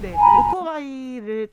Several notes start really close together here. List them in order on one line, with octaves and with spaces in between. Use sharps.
G#5 B5 A#5